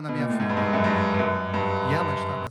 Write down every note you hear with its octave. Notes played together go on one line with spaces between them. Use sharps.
B2
A#2
A2
G#2
G2
G#2
G2
F#2
G2
G2
F#2
G2